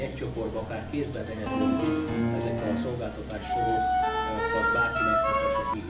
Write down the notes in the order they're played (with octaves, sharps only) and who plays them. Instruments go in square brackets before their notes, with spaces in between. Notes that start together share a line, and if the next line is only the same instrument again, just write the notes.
[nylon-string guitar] C4
E4
D#3
A#2
G3
D#2
[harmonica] F#5
A4
A#4
F6
E5
C#5
B5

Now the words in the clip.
egy csoportban akár kézbe vehető is ezek a szolgáltatás sorokat bárki meghakas, aki